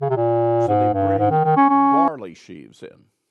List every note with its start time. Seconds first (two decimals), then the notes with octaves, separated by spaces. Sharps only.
0.02 C#3
0.10 C3
0.17 A#2
0.68 G#2
0.93 G2
1.18 G#2
1.31 D#3
1.44 D#3
1.57 C#4
1.69 C#4